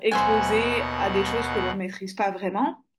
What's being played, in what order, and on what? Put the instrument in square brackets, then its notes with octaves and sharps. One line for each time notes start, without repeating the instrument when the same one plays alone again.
[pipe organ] D#2 B2 F#5 [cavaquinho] C5 E5 G#5